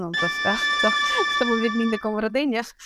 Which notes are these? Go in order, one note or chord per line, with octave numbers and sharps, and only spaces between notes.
D6 A6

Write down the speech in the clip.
Ну, просто хто, хто був відмінником в родині,